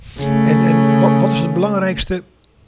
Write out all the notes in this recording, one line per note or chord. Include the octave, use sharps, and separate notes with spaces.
C#3 A3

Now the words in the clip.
En, en wat, wat is het belangrijkste?